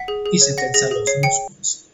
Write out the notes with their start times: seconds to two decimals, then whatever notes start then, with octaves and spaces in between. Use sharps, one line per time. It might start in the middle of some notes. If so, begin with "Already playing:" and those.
Already playing: F#5 B6
0.08 G#4
0.26 G#4
0.41 C#5
0.58 F#5 A#6
0.74 G#4 A#6
0.91 G#4
1.07 C#5 C7
1.23 G5 C#7